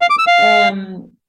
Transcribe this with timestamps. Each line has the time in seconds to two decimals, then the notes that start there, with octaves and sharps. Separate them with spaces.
0.01 F5
0.10 D6
0.18 E6
0.27 F5